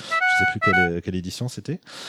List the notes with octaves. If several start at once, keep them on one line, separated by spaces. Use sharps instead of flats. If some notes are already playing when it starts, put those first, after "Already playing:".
E5
F#5
E5
F#5